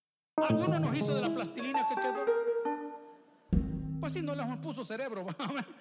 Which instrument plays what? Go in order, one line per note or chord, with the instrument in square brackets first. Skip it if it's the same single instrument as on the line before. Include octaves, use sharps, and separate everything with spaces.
[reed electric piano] D#4
A2
D#3
C#3
G#3
E4
[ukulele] C#5
A5
G4
G#4
A#4
A#4
D4
[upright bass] D#3 C4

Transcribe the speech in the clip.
Algunos nos hizo de la plastilina que quedó. Pues sí, no les puso cerebro.